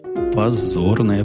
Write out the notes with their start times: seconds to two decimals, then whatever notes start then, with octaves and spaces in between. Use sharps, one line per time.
0.04 F#4
0.15 G#3 F4
0.36 F#2
0.56 F#2 F#4
0.76 F3
0.96 G#3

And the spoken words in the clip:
Позорная